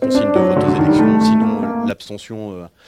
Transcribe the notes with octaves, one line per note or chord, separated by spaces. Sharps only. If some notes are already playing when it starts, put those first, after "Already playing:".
C4
D4
F#3
D3
D3
D#3
G3
A3
A3
A#3
A#3